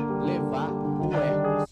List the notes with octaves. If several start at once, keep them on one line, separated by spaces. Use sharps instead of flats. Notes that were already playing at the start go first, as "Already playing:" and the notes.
Already playing: D3 A#3
G3
D3
D3
A#3
G3
D3
D#3
D4
G3
G#4